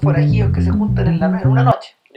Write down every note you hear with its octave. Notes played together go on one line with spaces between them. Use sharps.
D3
D3
A#1
F1
F2
G#3
B1
E3
F#3
C3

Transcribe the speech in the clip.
forajidos que se juntan en, la, en una noche.